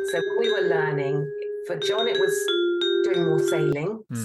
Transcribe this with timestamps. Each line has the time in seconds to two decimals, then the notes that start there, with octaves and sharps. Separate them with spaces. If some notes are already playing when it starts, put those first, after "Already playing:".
Already playing: G4
0.08 G#4
0.16 G4
0.44 G4
0.49 G#4
1.82 G4
1.99 G4
2.15 G#4
2.48 F4
2.82 G4
3.14 G4
3.48 F4